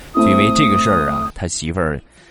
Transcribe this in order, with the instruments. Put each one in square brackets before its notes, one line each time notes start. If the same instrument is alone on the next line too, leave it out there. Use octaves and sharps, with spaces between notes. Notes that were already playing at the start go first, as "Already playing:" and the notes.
[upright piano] A3 C4 E4 [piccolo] D#6